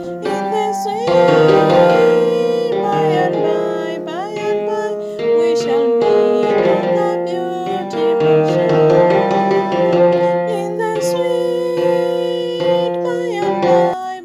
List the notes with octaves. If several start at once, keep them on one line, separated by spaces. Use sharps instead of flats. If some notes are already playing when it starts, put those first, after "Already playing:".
Already playing: F3 F4
G3 G4
F3 F4
D#3 D#4
G3 G4
F3 F4
A#3
G3
D#3
F3
G#3
G#3
A#3
A#3
G#3
G#3
G3
F3
G3
F3
G3
A#3
D#3
F3
D#3
F3
G3
G3
G3
F3
F3
F3
F3
F3
F3
G3
F3